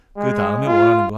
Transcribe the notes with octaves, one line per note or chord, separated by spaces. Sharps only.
G#3
F4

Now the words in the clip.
그 다음에 원하는 거